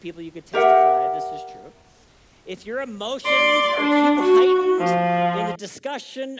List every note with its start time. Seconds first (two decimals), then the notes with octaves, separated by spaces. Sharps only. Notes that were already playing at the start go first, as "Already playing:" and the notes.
0.53 G4 A#4 E5 F#5
3.25 D5 C6
3.80 D4
4.19 F#4
4.78 F3